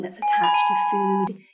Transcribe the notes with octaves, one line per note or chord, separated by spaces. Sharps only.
G#5
G#6
B5
A5